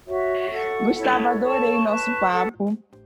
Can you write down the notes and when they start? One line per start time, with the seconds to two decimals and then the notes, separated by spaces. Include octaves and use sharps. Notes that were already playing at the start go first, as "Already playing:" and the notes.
0.06 F#4 C#5 E5
0.51 A4 F#5 C#6
0.96 E4 A4 C#5
1.41 A4 C#5 A5 C#6
1.86 B4 A5 C#6
2.31 A4 F#5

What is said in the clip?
Gustavo, adorei nosso papo.